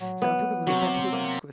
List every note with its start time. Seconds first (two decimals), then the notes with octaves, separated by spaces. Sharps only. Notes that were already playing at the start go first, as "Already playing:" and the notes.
Already playing: F#3
0.22 B3
0.67 C3 F#3
1.12 A#3